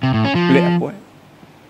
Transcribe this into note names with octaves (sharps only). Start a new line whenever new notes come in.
C3
A2
C#4
F3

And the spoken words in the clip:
Pelik apa eh?